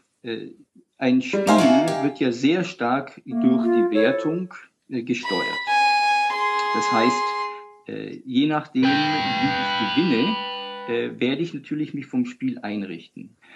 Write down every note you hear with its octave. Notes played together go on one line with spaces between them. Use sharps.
G3
D#4 G4 C5 E5 F5 G#5
F#4 A4 D5
G4
A3 A#3
F4
F3 E4 A4 C#5
B5
G#5
G#4 C6
B4 G5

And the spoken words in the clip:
Äh, ein Spiel wird ja sehr stark durch die Wertung äh, gesteuert. Das heißt, je nachdem, wie ich gewinne, äh, werde ich natürlich mich vom Spiel einrichten.